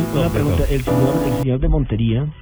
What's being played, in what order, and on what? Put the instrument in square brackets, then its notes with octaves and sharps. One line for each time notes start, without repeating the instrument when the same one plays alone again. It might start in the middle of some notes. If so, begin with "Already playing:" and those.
Already playing: [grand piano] A2 E3 B3 F#4
C#3 E3 B3 D4